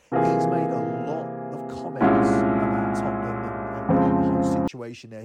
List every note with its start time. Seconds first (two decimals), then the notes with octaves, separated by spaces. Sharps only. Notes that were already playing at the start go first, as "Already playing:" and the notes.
0.12 C3 E3 A#3 F4 G#4
2.00 C2 A#2 G#3 C#4 E4
3.89 F2 C#3 F3 G#3 C4